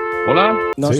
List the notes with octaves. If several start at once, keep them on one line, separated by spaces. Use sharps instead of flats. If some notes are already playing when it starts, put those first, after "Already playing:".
Already playing: F4 A4
F3
F2